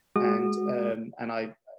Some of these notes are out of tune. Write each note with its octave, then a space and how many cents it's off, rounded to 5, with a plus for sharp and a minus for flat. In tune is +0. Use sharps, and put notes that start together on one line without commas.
G#3 +0 F#4 +0 D#6 -35